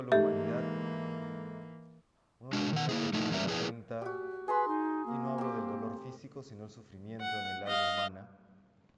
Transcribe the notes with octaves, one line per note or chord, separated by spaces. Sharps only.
G#2 E3 A3 A#3 G4 E5
G#3 D4 F#4
D#3 F#5
A#3 E4 G#4
F3 A3 D#4 E4
E2 G3 A#3 C#4 E5 A#5
F3 E4 G#4 B4 G5
F#4 G4
G#4 B4 A#5 C6
D#4
A#3
C4 G4
F#5
D#5 F5